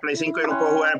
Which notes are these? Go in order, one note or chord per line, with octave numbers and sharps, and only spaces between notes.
E4
C#4 G5 B5 C6 F#6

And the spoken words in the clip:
Play 5 yo los puedo jugar en